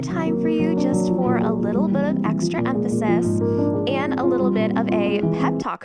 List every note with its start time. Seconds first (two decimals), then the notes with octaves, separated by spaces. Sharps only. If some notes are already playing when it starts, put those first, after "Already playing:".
Already playing: C3 D#3
0.10 F#3
0.26 A#3
0.43 A#3
0.60 F#3
0.77 D4
0.93 F#3
1.09 F3
1.25 A#2
1.42 G#3
1.59 A#2
1.75 G3
1.92 E3
2.08 C4
2.25 E3
2.42 F3
2.58 A#2
2.75 G#3
2.91 A#2
3.08 F3
3.24 G#2
3.41 A#3
3.58 D4
3.74 G#3
3.90 F3
4.07 C4
4.23 F4
4.40 G3
4.56 A#2
4.73 C4
4.89 F4
5.06 G#3
5.23 E3
5.40 C4